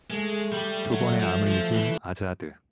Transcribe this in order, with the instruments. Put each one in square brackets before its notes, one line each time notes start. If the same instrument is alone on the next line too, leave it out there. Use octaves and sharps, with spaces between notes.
[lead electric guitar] G#3 [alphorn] A3
[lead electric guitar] G3
F#3
F3
F3
E3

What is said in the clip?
두 번의 암을 이긴 아자드,